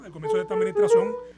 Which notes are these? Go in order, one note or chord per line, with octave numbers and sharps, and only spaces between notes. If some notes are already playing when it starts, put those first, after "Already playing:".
A4
A4
G#4
A#4
B4